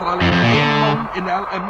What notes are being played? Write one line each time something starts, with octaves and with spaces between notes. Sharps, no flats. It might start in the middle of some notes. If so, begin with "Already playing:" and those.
F2
F2
A#2
D3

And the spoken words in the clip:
er alleen één man in de LM